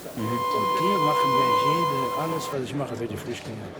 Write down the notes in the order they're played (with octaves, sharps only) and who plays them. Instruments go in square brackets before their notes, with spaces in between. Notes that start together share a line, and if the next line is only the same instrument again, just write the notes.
[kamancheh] B4 C6